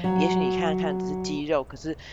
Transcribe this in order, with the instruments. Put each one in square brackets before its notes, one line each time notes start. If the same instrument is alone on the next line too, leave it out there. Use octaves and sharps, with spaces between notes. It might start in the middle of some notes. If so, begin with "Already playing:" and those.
[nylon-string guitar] F#3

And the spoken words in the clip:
也许你看哦。看只是肌肉，可是